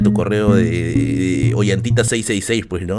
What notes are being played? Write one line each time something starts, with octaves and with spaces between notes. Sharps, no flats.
A#2 G#3
A#2 A3
A#2 C#4
A#2
A#2